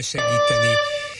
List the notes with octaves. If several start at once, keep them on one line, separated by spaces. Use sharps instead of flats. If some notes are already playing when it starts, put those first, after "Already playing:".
D5